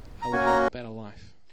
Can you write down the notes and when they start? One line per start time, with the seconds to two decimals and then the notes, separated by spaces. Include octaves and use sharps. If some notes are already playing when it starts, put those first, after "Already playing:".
0.22 A#5
0.32 A#3 C#4 F#4 G#5
0.47 A#5